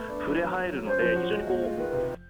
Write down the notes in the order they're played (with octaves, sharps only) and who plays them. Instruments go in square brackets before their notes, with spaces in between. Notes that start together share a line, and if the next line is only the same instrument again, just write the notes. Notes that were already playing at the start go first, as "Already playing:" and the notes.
Already playing: [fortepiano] A3 B3
D4
F#3
F#3
F#3
F#3
[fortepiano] C#4 [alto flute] C5
[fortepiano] F3
F#4
G#3
G#3
F4
[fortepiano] D#3 [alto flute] B4
[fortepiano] C3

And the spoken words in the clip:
触れ合えるので、非常にこう、うん